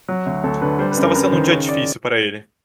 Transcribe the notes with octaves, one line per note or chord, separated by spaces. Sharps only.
F#3
D2
D2 A4
D3 B4
G3 C5
B4
F#2
A#4
F#2 B4
D#3 C5
C#3 C#5
D5